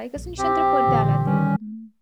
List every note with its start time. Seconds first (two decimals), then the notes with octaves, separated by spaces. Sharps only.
0.16 A#1
0.38 C4 G4
0.87 A#2 D3 E3
1.26 D#3 G3 C#4